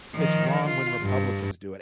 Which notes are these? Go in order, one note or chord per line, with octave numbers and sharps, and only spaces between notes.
D#3 F3
F4
G2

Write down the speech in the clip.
It's wrong when Republicans do it.